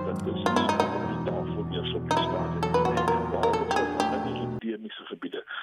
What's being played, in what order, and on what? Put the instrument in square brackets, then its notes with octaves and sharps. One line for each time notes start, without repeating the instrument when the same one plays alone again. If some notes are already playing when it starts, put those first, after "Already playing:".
Already playing: [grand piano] F#2 D#3 [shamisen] C5
[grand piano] G#2
F#3
[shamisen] F4
[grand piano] G#2 [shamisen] E4
[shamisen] D#4
[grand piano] B2 [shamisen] D#4
[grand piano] E2
F#3
E2
B2
E2
[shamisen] D#4
[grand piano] F#3 [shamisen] E4
[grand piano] E2
[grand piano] F#3 [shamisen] A4
[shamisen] B4
[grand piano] A#2 [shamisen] F#4
[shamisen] F4
[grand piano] B3 [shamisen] A#4
[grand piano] A#2
[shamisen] A#4
[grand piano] F#3 [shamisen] A4
[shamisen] G4
[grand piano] D4 [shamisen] G#4
[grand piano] A3 [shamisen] G4
[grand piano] B2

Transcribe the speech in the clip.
Dit is nie op die tafel eers op die stadium nie, nee. behalwe vir in die endemiese gebiede